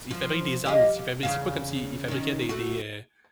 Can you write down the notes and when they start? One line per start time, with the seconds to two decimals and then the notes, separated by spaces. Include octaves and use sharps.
0.11 F3
0.66 G4 D#5 F5
1.23 E2 C#3 F5
2.08 D#3 C#4
2.49 A3 F#4